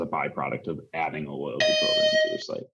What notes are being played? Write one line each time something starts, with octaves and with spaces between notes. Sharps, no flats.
D#5